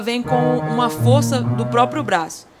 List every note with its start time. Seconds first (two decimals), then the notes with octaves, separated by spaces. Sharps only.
0.25 D#3
0.60 D#3
0.97 A#2
1.44 B2